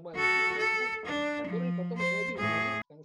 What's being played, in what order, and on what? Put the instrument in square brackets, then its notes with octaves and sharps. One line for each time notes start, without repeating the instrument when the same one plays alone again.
[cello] F#4 A4
A4
D4
F3
C5
A2 G#4